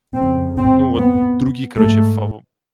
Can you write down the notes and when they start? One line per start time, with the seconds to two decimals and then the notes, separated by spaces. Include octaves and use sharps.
0.15 F2 C#3 C4
0.56 C4
0.96 B3
1.77 G#2 A3